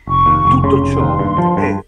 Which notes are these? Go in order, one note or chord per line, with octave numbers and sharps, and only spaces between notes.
F1 C#6
D#2
F1
C#6
C#3 C6
F1
D#2
G2
F3
G2